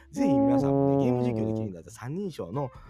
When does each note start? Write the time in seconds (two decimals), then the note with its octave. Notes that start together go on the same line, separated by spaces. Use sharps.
0.17 C#4
0.61 C#3
1.04 B2
1.33 A2